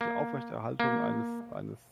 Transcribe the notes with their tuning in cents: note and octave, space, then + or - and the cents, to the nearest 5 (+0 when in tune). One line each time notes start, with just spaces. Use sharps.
A#3 +5
A#3 +10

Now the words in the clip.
die Aufrechterhaltung eines, eines,